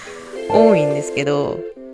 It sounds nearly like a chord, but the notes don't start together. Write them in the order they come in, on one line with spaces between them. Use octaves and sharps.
A5 A#4 D5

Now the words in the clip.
多いんですけど、